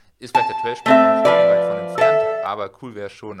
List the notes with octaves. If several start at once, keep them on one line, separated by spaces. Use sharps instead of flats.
A5
A3 C4 E5
F3 B4 D5
A4 E5